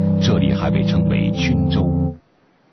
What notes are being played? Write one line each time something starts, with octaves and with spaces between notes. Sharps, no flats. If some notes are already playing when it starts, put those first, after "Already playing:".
Already playing: G2 E3 G3
A2 E3 G3
E2 D3 F3 C4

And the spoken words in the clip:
这里还被称为均州。